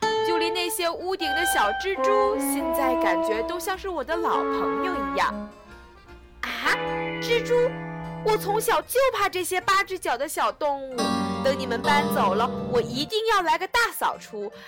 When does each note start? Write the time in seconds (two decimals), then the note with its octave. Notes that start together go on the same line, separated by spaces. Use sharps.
0.02 A4
1.23 G5
1.96 C4
2.33 C#4
2.63 E4
4.11 A4
4.34 C#4
5.28 G#3
6.66 E3 D4 G#4 B4
10.98 F#2 G3 A#3 C#4 G4
11.84 C#2 G2 D#3 G3
12.46 F1 D2